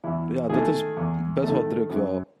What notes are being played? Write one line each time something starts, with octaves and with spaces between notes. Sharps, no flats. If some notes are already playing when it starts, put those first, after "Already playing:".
E2 E4
D#3 A3 G#4
E2
D#3 A3
F#2